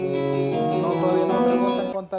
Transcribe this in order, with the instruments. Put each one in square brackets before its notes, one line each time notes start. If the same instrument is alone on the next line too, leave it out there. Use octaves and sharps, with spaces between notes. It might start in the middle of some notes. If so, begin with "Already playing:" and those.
Already playing: [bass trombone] C#3 [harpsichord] F#3
[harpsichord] E4
F#3
[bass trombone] D#3 [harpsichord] A#3
[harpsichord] F#3
[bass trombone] E3 [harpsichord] E4
[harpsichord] F#3
[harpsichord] A#3 [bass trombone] B3
[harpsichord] F#3
C#4